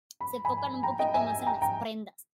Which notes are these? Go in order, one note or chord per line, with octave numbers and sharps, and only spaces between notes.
B5
G#5 B5
G5 A#5
D#5 G5
E5 G#5
G5 A#5
G5 A#5